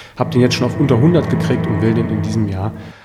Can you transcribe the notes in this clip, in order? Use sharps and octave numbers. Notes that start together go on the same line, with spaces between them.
F#2 A2 D#3 E3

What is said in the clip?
Habe den jetzt schon auf unter 100 gekriegt und will den in diesem Jahr